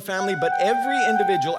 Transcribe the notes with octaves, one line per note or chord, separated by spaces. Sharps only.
F#5
G5
F#5
G5